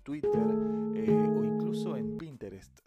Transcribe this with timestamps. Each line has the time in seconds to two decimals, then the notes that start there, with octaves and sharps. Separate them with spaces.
0.24 G#4
0.34 D#3 A3 A4
1.07 D#3 A3 G#4